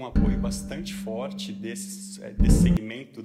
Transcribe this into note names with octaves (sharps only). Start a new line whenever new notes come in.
G3
G3
F3